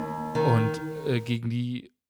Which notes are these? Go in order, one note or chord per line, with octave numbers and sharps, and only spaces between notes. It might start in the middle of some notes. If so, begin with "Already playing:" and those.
Already playing: D#2
D#3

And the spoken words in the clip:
und äh, gegen die